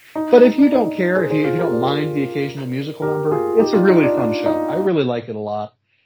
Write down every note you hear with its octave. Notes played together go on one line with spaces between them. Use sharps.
D#4
D#4
D4
D#4
D#4
G#4 C5
G#4 C5
F4 G#4
G4 A#4
A#4 D5
G4 A#4
F4 G#4
D#4 G4
D4 F4
D#4
D4
D4
D#4